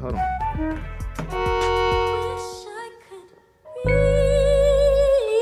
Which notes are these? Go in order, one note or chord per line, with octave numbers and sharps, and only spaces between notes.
F#5
A5
D#4
F#4 A#4
G#1 B4 C#7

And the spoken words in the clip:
Hold on.